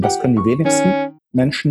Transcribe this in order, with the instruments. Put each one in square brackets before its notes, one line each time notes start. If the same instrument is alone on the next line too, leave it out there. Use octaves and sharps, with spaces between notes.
[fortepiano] G4 F#5 G5
C#6
[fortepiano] D#3 [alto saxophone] C#4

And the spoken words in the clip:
Das können die wenigsten Menschen.